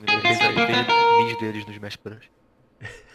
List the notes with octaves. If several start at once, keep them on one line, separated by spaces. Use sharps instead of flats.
G#4
F4
G#4
A#3
B3
A#4